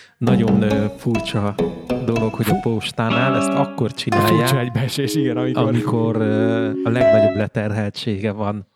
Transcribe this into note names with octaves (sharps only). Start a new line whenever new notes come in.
C2
C2
C#4
E4
E2
B2
E4
F#5
G3 C#4 E5
F4
D#4 G#4
C#4 F#4
E5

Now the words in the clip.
nagyon furcsa dolog, hogy Fú. a postánál ezt akkor csinálják, Furcsa egybeesés, igen, amikor, amikor a legnagyobb leterheltsége van.